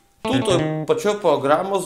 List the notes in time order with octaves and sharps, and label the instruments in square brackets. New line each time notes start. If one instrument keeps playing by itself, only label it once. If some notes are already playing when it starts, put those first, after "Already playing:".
[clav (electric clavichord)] A3
B2
A3
C3
D#3